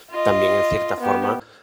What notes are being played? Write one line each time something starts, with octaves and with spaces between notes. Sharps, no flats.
F4 D#5
B3 G4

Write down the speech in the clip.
también en cierta forma